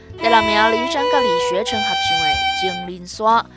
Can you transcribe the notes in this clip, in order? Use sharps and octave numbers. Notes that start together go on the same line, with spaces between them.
E4
B4
G5